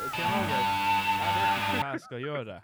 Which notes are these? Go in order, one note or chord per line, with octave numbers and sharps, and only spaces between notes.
B2
A2
G2
G2
G2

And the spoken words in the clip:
Ken Roger, jeg vet ikke hva jeg skal gjøre.